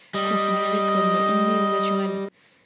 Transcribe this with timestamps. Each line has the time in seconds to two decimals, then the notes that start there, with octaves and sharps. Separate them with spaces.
0.14 G3 D#5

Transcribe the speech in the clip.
considérée comme innée ou naturelle.